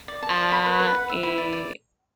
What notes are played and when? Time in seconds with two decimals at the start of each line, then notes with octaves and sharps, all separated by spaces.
0.08 D5
0.22 A5
0.37 D5
0.52 B5
0.66 B4
0.80 B4
0.94 F#5
1.09 E5
1.23 E4
1.38 D5
1.53 D5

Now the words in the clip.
a eh,